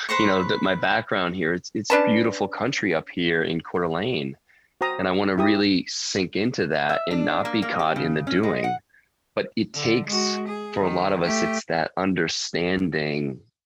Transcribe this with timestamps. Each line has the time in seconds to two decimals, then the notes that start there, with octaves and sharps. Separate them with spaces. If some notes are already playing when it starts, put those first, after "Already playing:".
0.09 B4 C5 A#5 C#6
1.90 C#4 D4 B4 A5
4.81 F#4 C5 G5 A#5 D#6
5.38 E4 G4 D#6
6.89 E5
7.11 D4
7.45 A#3
7.62 A#3
7.79 G4
7.96 C#3
8.27 C#4
8.43 G#3
8.64 F#5
9.75 D3
10.07 G#3 F#4
10.48 G#4
10.81 D#3
11.24 A3 G4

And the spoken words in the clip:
you know that my background here it's it's beautiful country up here in Coeur d'Alene. And I want to really sink into that and not be caught in the doing. But it takes for a lot of us it's that understanding